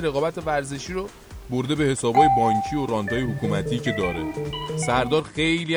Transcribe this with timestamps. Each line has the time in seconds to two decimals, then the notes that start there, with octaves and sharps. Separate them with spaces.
2.15 F#5 G5
3.08 D5
3.25 C#3
3.44 D#3
3.66 D3
3.86 E5
4.03 G5
4.17 D#4
4.37 D3
4.53 B5
4.69 D#3
4.83 F#5
4.97 B3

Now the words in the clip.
رقابت ورزشی رو برده به حسابای بانکی و رانتای حکومتی که داره. سردار خیلی